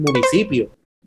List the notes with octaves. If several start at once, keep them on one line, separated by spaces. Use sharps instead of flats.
C#6
B4
C5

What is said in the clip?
municipio.